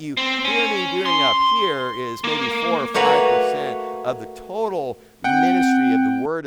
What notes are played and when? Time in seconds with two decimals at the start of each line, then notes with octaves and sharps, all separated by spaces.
0.17 C4
0.45 C#4
1.06 C6
2.24 A#3
2.94 A3 A#3 F#4 B4 C#5
5.24 C4 F#5 G5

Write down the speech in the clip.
you hear me doing up here is maybe 4 or 5% of the total ministry of the Word